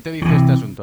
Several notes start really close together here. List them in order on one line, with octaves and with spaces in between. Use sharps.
D#3 E3 C3